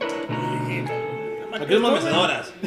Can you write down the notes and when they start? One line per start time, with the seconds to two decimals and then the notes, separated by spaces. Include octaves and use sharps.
0.01 D4 E4 A#4 B4 C#5
0.29 B2 D3 A3 D#4 F#4 A#5
0.86 A4 G#5
2.12 C3 G3 D#4 G4 F#5 A5